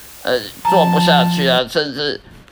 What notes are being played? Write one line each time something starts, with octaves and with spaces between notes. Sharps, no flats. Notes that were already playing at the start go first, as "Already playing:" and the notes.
F3 A5 A#5